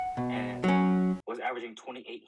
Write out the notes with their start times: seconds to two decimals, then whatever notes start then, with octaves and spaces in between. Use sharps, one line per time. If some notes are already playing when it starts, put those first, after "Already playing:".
Already playing: F#5
0.17 B2
0.64 F#3 C#4